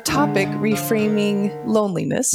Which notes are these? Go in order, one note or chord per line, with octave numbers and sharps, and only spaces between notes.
D#3
D3 G#3
G#3
F3
D#3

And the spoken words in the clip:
topic reframing loneliness.